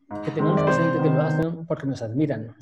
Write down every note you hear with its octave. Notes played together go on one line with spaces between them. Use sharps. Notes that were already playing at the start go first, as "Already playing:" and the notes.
G#2
D#3 G#3 C4
D5
C3 C5
D#3 B3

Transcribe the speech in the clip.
que tengamos presente que lo hacen porque nos admiran.